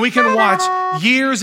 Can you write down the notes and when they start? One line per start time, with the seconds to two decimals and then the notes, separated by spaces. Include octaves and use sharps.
0.17 D5
0.27 C5
0.37 G4
0.48 F#4
0.58 F#4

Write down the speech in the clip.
we can watch years,